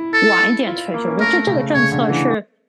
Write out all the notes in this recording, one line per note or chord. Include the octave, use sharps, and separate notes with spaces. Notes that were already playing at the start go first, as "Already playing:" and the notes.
Already playing: E4
A4
F4
A#3
C#4
A3 A#4
C#3
C#3 C#5
D3
E3